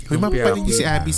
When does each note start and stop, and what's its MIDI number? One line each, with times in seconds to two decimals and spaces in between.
0.25 0.36 66
0.41 0.53 70
0.55 0.68 63
0.69 0.79 70
0.86 0.99 79